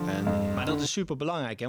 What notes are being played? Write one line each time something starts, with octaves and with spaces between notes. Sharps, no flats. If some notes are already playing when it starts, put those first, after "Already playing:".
Already playing: D3 F3
F2
D3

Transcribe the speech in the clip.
En... Maar dat is super belangrijk, hè?